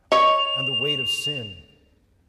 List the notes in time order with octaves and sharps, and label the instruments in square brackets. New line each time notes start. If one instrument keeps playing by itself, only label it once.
[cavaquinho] C#5 C#6 [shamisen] D#5 [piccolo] F7